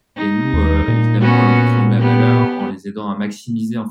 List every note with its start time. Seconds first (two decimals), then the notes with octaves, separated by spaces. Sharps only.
0.17 D#4
0.53 D#2
0.88 A#2
1.21 B3 C#4 F#4
1.97 B3 G4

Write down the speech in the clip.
et nous, évidemment, en leur créant de la valeur, en les aidant à maximiser en